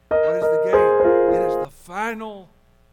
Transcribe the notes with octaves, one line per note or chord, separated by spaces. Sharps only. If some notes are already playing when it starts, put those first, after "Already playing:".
A#4 D#5
A#4 D#5
G#4 C5
C5
F4 A#4
F4